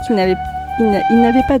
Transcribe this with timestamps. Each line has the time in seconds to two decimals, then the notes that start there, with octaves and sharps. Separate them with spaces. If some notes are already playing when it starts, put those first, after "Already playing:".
Already playing: F#5
0.68 G5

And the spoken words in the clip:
qu'ils n'avaient ils n'a- ils n'avaient pas